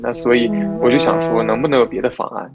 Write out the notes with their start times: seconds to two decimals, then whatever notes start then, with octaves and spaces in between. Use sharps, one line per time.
0.11 E3
0.79 E3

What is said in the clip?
那所以我就想说，能不能有别的方案？